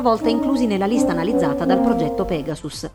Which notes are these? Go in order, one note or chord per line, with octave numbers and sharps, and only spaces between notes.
C#4 D#4
C4 D4
B3 C#4
A#3 C4